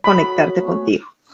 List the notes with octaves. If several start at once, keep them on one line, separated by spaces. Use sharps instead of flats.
F#3 A4 B5 D#6
A3 B3 C#4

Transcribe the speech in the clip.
conectarte contigo.